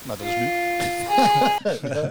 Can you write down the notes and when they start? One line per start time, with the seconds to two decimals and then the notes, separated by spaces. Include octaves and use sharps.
0.21 F4
1.08 G#4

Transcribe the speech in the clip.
Nou, dat is nu.